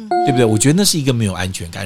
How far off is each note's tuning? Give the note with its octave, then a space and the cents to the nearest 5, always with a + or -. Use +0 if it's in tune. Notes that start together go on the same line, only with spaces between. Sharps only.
F4 +0 F5 +40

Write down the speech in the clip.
对不对？我觉得那是一个没有安全感。